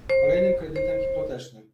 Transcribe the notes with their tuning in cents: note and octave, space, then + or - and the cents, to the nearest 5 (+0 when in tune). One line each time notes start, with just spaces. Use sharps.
C5 +25
C5 +30